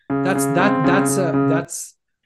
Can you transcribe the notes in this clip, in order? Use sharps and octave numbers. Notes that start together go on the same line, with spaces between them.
C#3
C#3
C4
C#3
C#3
C#3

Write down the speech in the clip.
that's that that's a that's